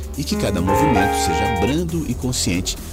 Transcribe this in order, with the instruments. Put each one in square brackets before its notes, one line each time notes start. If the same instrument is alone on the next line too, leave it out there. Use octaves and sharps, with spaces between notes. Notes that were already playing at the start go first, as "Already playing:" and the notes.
[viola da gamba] G#3
[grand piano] F1 C5 [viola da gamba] C#4 G#4 A#4 [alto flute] A5
[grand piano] F5 G#5 G6 [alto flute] G5
[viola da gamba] A#4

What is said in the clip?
e que cada movimento seja brando e consciente